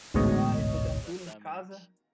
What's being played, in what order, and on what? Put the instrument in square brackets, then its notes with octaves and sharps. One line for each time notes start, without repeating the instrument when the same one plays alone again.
[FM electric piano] A1 D2 G#2 B2 C#5 D#5